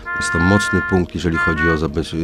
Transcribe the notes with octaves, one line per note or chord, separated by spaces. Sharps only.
F4
F4
F#4